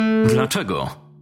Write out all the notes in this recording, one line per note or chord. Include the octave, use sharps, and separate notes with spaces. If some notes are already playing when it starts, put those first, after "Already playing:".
Already playing: A3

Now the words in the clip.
Dlaczego?